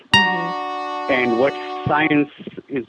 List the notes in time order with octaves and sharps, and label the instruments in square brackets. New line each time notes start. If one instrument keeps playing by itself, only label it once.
[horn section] D4 F#4 [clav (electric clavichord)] A#5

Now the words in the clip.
mm-hmm. and what science is